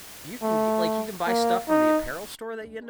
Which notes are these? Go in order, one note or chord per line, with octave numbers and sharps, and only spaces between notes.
A3
A#3
D#4